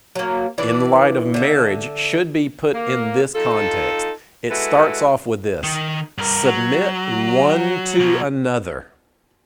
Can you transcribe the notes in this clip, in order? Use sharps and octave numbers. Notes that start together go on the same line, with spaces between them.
F#3 A#3
E3 D4 E4 D5
D3 E5
A#3
D#4 F4 A4
G#3 E4 F#4 A4 B4
D#3
G2 A#4
F#3
B2 F#3